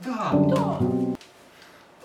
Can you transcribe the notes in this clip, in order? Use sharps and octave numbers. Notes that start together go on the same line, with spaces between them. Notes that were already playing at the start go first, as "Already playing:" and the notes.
F#2 D3 G3 D4 G4
B2 F#3 C4 G4